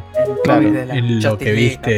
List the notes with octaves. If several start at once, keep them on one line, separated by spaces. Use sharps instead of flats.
D#5
G#4
B4
D#4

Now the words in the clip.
en Claro, en lo Justice que viste.